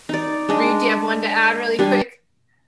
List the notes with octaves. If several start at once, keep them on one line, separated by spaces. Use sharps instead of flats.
D#4 D5
G#3 D4 D#5
G3 D4 G#5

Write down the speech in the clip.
Reid, do you have one to add really quick?